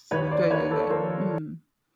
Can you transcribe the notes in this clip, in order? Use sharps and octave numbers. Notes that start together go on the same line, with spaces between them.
D#2 B4 C#5
C5 D5
A#3 B4 C#5
A4 B4
F3 A#4 C5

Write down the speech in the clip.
对对对，嗯